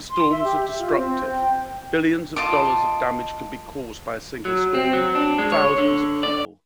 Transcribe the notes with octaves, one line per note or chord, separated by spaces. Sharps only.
C6
E5
G4
E5
F4
C4
G5
F4 D#5 A5 D6
F#3
C4
F#3
D4
G#3
C#5
D3
D5